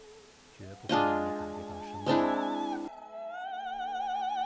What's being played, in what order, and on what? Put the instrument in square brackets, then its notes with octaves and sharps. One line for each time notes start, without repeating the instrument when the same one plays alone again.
[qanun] G#3 D4 F4 D#5
G#3 C4 D4 E4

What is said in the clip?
绝不会让你感觉到生硬。